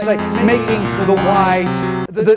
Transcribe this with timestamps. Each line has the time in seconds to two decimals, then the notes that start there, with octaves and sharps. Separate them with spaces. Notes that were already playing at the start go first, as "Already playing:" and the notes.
0.02 G#3
0.19 F2
0.35 F2
0.51 A#2
0.68 C2
0.85 A#2
1.01 F#3
1.17 C#2
1.34 F#3
1.50 F#3
1.66 C3
1.83 F#3